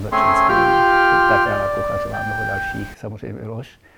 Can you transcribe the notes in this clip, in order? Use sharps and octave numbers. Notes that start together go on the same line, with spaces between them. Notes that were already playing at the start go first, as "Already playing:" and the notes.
A3 C4 C#4 G#4 C#5 C6
F4 G4 G5 F6
D5
G5